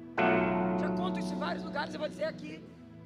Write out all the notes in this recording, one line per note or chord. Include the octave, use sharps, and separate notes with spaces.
B1 F#3 A3 F4 F#5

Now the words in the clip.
Já conto isso em vários lugares, eu vou dizer aqui.